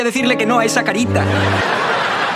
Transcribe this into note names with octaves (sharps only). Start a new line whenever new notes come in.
D#3 C#4
G2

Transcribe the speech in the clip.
a decirle que no a esa carita.